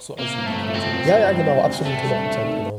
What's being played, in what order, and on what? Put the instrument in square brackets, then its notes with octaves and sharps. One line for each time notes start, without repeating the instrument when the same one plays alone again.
[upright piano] C3 [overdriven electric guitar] A#3
[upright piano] G1
[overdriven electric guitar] A3
[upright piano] G1
[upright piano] F2 [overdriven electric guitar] C4
[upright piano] C3
G1
G3
D4
D2
[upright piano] C3 [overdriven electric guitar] A3
[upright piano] G3
D4
D#3